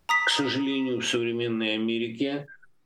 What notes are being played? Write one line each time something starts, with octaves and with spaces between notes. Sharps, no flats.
A#5 D#6 B6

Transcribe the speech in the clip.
к сожалению, в современной Америке